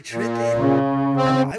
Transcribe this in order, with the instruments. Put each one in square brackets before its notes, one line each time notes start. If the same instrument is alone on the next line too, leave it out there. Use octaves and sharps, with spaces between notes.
[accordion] A#2
[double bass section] C#3
[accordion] C4